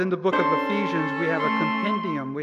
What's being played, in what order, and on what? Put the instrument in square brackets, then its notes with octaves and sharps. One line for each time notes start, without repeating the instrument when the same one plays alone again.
[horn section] C#4 A4 [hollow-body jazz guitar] D4 C5 [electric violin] C6
[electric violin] A3 C6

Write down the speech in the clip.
in the book of Ephesians, we have a compendium, we